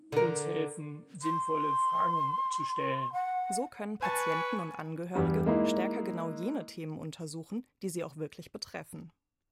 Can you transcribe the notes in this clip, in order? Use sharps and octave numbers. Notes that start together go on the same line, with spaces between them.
D3 A#4
C6
F#5
B4 G#5 A5 C#6 A6
E2 G2 G3
G#3 A#3 D#4 E4